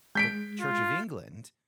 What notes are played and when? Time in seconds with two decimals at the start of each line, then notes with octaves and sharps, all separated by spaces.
0.15 G#3 G6 B6 D7
0.61 F4